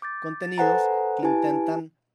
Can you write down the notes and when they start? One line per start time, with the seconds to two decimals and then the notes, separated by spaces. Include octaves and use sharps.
0.02 D6 G6 A6
0.42 A6
0.58 A4 B4 C5 F#5 G#5 A#5
1.23 E4 G4 B4 G#5 A5